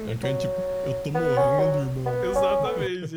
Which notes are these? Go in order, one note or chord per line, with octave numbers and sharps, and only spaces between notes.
F#3
B3
C#4
F#3
B3
C#4
B3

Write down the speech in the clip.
muito é tipo, eu tô morrendo, irmão. Exatamente.